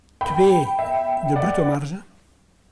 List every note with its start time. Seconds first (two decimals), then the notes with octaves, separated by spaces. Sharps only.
0.21 G5 B5
0.79 E5 G5
1.36 D5 F#5